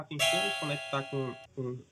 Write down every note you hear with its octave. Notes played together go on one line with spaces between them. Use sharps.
C#5 E5 F5 G5 G#5